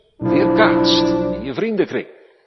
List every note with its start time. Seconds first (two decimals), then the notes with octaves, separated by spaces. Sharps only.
0.21 B1 F3 D4 E4